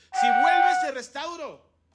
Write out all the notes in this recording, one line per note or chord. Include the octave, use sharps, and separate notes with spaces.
F#5 G5